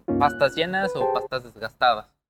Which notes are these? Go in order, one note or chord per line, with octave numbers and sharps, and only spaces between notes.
C#2 G2 A#3 C#4 D#4 F4
F#6
B4
G4 G#4 C5 G5 A5